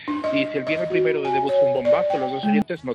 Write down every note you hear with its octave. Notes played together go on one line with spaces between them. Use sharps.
D4
D#5
D#5
F#4
G#5
C#5
D5
G5
G#3